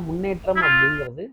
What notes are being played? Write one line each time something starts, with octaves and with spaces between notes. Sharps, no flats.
E4
F4